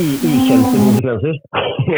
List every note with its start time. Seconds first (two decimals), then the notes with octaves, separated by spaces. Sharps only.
0.20 B3
0.33 C4
0.47 C4
0.60 B3
0.74 G#3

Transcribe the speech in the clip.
ukjente konsekvenser.